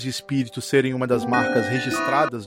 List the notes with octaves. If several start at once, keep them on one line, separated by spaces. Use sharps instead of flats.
A#3 B3 G4
C4 D4 F#6 A#6 D#7
A6
E4 C#6 D#6 D#7